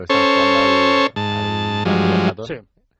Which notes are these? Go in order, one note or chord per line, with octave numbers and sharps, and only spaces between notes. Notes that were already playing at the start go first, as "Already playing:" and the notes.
C#4 A4 C5 C#5
G#2 A5
G2 F3 F#3 G#3